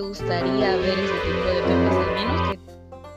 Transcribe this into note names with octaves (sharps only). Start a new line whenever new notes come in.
A#2 G4 A4
C3 G4 A4
B2 C#5 D#5
G2 C5 D5
B4 C#5
F2
E2
F2
F#2
F#2
F2